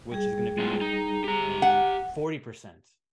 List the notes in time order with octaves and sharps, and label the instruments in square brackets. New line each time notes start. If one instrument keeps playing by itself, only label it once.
[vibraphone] G3 G#4
[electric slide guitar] G#3 B3 F4
D#4
G4 A#5
[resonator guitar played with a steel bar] F#5